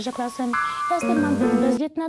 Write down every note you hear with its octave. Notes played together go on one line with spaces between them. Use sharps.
C#6
C6 D6 E6 F#6 G#6 C7
A#3 C#5 D#7
G2 G6
A#3 B3 F4 A4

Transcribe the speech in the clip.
řekla jsem, jestli mám být bezdětná,